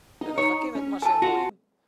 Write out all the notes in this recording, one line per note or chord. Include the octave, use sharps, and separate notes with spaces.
D#4
C#5
C#4
A4 G#5 A5
F4 F#4